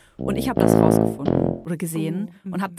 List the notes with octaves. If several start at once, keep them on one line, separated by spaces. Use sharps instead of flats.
C2
A1
F1